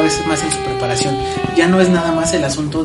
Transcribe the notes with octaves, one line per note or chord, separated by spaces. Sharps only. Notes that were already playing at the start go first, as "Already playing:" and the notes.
Already playing: G#4
G4
F#4
E4